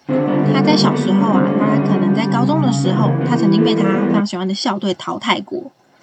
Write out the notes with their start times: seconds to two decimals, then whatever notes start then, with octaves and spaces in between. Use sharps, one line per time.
0.09 D3 C4
0.27 G3 B3
0.45 D3 A3
0.63 G3 A#3
0.82 G3
0.92 B3
1.00 G3
1.18 D3 C#4
1.32 C4
1.37 D3
1.46 C#4
1.55 G3
1.61 C#4
1.74 D3
1.92 G3
2.11 G3
2.29 C#3
2.47 C#3
2.66 C#3
2.84 E3 B3
3.03 E3 A#3
3.21 E3 B3
3.39 E3
3.58 E3 A3
3.76 G3 A#3
3.94 E3 B3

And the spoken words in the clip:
他在小时候啊，他可能在高中的时候，他曾经被他非常喜欢的校队淘汰过。